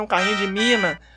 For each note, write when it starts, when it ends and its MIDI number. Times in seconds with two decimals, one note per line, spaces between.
0.16 0.46 70
0.16 0.46 75
0.16 0.46 76
0.16 0.46 79
0.56 0.89 71
0.56 0.89 74
0.56 0.89 79
0.56 0.89 83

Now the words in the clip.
Um carrinho de mina,